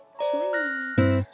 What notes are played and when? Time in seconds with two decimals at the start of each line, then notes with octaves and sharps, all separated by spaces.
0.19 C5 D5 A#5
0.53 F6 F#6 A#6
0.98 G2 C4 E4